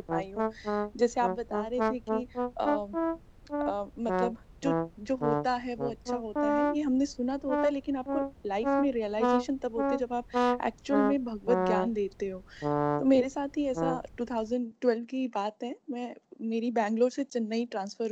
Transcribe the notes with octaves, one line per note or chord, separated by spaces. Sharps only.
E3
A3
G#3
F#3
G#3
A3
A3
B3
D4
E4
D4
F#3
E3
D3
C#3
B3
D4
D4
C#4
C#4
B3
C#4
B3
G#3
F#3
D3
E3